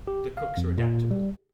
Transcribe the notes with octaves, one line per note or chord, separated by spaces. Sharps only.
G4
F5
F2
A#2
G3